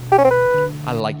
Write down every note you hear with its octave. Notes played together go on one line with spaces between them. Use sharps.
G4
C#4
C4
B4